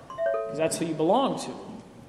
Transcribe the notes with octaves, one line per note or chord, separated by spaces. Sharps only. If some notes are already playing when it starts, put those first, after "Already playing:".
C6
E5
C#5
A4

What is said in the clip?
because that's who you belong to.